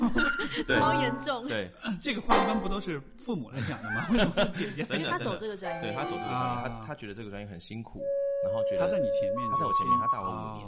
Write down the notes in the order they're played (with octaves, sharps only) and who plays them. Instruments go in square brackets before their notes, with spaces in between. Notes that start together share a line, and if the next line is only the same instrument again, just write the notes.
[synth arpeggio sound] F6
[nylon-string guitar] C3 C#4 [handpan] A4 C#5 [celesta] F#6
[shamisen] A#3 C4 G4
[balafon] C5 E5 G#5 [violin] G5
[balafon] E4 F4 [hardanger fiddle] F#5
[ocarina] C#5
C#6